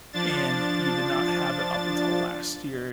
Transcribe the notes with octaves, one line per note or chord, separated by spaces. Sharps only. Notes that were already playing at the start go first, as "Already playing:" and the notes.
F3 D4 A6